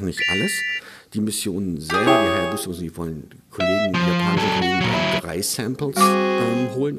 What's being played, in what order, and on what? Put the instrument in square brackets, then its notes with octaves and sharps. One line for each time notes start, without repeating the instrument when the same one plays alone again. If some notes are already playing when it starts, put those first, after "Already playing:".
[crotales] A6 B6 D7 F7
[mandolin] G4 G#4
[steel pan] E4 G5 [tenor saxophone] C#5
[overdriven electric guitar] E5
F3
F#3 A4
F#4
A#2 F#3
F#3 E4
[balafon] G3 D6 [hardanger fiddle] C4 G#4 [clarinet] F#4